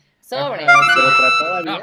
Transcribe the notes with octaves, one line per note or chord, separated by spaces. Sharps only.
F5
D6
E6
F#6
E6